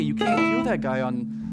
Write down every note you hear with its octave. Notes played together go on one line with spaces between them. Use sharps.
G#4
F5
A4
E4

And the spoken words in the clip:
You can't heal that guy on,